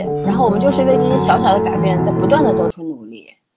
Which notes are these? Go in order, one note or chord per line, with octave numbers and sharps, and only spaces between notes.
D3
F#2
F#3
F#2
D3
F#2
A2
A3
E3
B1
A2
A3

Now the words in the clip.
嗯然后我们嗯就是为这些小小的改变在不断的做出努力，